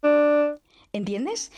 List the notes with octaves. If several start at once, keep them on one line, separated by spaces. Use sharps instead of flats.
D4